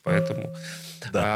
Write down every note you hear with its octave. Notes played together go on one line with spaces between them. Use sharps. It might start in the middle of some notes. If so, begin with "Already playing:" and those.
E3